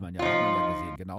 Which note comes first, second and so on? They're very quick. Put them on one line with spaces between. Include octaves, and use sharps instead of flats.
F4 D#4 F3